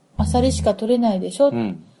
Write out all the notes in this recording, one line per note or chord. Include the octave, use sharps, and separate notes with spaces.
E2 D#3 G#3